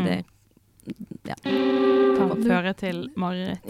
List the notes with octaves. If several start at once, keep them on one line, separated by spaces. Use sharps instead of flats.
C4 C#4 G4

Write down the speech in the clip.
Mm. Det ja. Kan kan føre til mareritt.